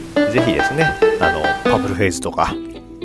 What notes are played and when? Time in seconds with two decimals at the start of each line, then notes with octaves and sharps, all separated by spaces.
0.16 D4
0.38 E4
0.59 G4
0.81 G4
1.02 A4
1.23 G4
1.44 G4
1.65 B3